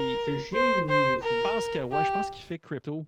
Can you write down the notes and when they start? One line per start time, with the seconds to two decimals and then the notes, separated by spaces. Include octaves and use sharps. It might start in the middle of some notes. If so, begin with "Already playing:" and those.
Already playing: A#4
0.54 C5
0.89 C5
1.23 A#4
1.92 G4